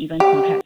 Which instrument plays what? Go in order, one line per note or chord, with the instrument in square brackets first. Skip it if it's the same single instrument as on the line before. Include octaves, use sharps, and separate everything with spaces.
[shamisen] G4